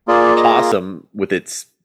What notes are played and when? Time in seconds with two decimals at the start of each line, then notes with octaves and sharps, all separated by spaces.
0.08 A#3 F4 G#4 D5
0.37 D#5